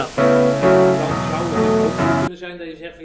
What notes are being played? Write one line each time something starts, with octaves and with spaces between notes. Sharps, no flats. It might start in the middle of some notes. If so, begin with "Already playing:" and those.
C#3 A3 B3 C#4 E4
C#3 F#3 A3 C#4 E4
E2 B2 F#3
E2 B2 F#3 A3
F#2 C#3 E3 B3 E4